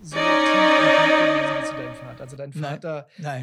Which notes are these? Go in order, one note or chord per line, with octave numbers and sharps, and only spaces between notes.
C#4 D#4 D5 D#5